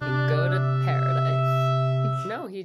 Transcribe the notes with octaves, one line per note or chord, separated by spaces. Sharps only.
C3 D4
E5